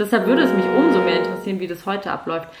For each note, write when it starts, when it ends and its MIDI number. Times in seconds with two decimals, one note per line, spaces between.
0.18 1.56 54
0.18 1.56 56
0.18 1.56 58
0.18 1.56 59
0.18 1.56 70